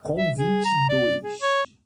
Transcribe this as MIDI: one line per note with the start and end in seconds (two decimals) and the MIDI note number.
0.16 0.31 76
0.38 0.62 68
0.64 0.86 82
0.89 1.15 74
1.24 1.34 68
1.41 1.62 73